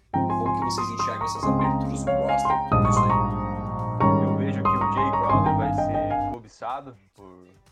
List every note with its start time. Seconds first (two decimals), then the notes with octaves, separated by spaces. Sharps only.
0.13 G#2 F3 C4 G5 A#5
0.30 G#5 C6
0.46 G#5 C6
0.62 A#5 C#6
0.78 C6 D#6
0.99 C6 D#6
1.21 A#5 C#6
1.35 C#6
1.43 C#2 C#3 G#3 C4 G#5 C6
1.59 C6
1.64 G5 A#5
2.07 C#5 F5
2.29 F5 G#5
2.45 C6
2.50 G5 A#5
2.71 A#1 G#2 G3 D#6
2.85 C#6
2.97 C6
3.10 A#5 C#6
4.00 G#2 D#3 G3 C#4 A#5 C#6
4.65 C6 D#6
4.81 A#5 C#6
4.97 G#5 C6
5.13 A#5 C#6
5.24 C#6
5.29 G#1 G2 D#3 G#5 C6
5.46 G5 A#5
5.62 F5 G#5
5.78 D#5 G5
5.94 D#5 G5
6.10 F5 G#5